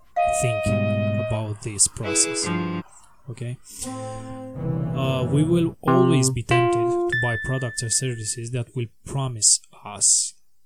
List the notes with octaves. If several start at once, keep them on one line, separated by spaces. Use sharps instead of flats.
D#5 F5
G#2 B2 G3
E4 G#4 B4
G2 F3
A2 C4
G1 C2 A#2 C#3 E3
C3
F4
A6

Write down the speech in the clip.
thinking about this process. Okay? Uh, we will always be tempted to buy products or services that will promise us